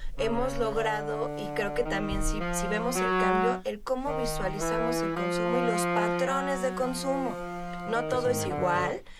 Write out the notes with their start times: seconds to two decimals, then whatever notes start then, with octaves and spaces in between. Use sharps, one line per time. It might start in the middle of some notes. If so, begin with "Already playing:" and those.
0.18 C#3
0.74 D3
1.85 D#3
2.40 F3
2.95 F#3
4.06 D#3
4.61 E3
5.16 F3
6.28 F#3
6.82 F3
7.94 D#3
8.49 D3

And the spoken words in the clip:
hemos logrado y creo que también si, si vemos el cambio, el cómo visualizamos el consumo y los patrones de consumo. No todo es, igual,